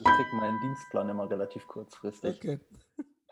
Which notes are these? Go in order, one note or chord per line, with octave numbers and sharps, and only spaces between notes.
B5 G6